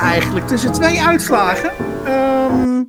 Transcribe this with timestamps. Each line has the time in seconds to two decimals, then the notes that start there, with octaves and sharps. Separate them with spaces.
0.01 B1 E2 G#2 G#3 D6
0.65 E1 G#2 E3 F3 G#4
1.28 F4 G4 A#4 D#5
1.47 B4 C#5 G5 A6 D7
1.79 D2 G3 A3
2.49 A1 E2 D#3 F#4 F5